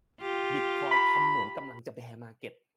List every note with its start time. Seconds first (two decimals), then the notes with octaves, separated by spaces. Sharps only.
0.21 F4 G4
0.91 B5